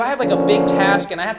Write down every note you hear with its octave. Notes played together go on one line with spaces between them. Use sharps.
D3 F3 A#3 C#4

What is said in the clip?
I have like a big task and I have